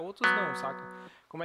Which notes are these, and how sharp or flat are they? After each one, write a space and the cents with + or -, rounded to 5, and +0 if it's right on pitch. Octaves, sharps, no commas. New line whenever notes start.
F#3 +0 B3 +0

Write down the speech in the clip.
outros não, saca? Como